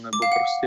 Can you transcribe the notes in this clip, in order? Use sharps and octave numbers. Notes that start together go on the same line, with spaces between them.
D6
F5
F#5